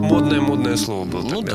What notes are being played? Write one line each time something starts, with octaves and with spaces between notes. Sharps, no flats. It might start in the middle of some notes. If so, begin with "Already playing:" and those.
Already playing: G#2
G#3 D4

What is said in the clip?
Модное-модное слово было Ну тогда.